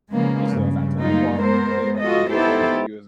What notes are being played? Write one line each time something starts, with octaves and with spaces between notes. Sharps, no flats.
C#3 F3 G#3 A#3 B3
G2 C#3
F#2 G3 A3 A#3 D#4 F4
G#3 B3 A#4 C5
F4 F#4 A4 D#5
B3 D#4 E4 G4 A4 C5